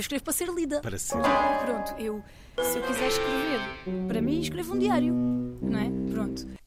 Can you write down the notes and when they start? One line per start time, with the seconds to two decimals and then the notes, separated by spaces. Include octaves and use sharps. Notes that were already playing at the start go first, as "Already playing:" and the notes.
1.10 A#3 C#5 G#5
1.24 G3 G#3 C#4 D4 G#4 C#5
2.58 E3 B3 B4
2.82 F3 F#3 C5
2.96 A2 C3 F3 G4 A4
3.86 F#3
4.10 D#2
4.72 B2
5.62 C2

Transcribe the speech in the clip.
escrevo para ser lida. Para ser lido. Pronto, eu, se eu quiser escrever para mim, escrevo um diário, não é? Pronto,